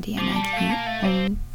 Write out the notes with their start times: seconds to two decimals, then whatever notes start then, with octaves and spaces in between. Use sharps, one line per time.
0.18 F3 D6
0.32 G3
0.36 A5
0.44 G3
0.53 A3 F5
0.69 A#3 A5
0.86 A3 F5
1.03 C4 D6